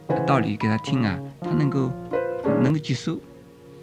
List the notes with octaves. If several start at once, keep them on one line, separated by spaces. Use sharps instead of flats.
C#3 E3 B4 C5 F#5 G#5
B5
C#3
F3 F4
F4 B4 C5
A#2 D#3 G#3 C#4 D4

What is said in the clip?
道理给他听啊，他能够能够接受。